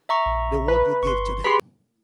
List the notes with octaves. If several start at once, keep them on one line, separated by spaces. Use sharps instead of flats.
E5 A#5 C#6
A#1
B4
G1 C6 C#6
G4 G#4 B4 B5 C6